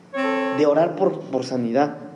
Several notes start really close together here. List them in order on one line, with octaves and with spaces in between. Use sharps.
C#5 C4 A4